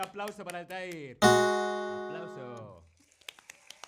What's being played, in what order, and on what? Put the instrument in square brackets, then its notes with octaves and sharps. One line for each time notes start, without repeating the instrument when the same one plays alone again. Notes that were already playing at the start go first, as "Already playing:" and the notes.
[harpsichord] G#3 F#4